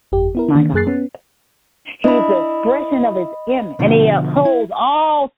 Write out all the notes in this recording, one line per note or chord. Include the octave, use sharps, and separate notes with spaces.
G1 F2 G4
B3 E4 A#4
D#3 A#3 D4
F#2 A#3 G#4 F#6 A6 C7
B3 C#4
D4 E4 D#5 B5
B2 D3 F3
E4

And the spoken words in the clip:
My God. He's the expression of his image, and he upholds all